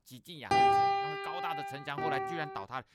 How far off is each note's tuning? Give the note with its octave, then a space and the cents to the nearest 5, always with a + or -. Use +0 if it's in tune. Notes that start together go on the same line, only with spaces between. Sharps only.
G4 +15
G4 -30